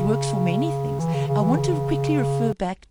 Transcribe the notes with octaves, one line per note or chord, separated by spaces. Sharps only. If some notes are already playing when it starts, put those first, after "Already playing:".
Already playing: C#3
E3
C#3
C#3
E3
C#3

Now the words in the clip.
works for many things. I want to quickly refer back